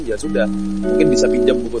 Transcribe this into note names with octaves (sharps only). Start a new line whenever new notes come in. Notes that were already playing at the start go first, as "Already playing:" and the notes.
G3 D#4
A3 D#4 F#4 C#5 E5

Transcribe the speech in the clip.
ya sudah mungkin bisa pinjam buku